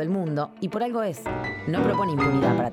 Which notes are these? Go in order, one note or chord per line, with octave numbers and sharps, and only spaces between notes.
B1
B6
E2 B2 G3 A#3 B3
B5
D#1 C#3 D#6 C7
A#2 E3 G3